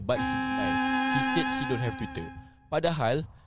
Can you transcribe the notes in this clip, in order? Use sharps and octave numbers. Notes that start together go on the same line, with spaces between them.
C4 G#5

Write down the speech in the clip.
but he denied. He said he don't have Twitter. Padahal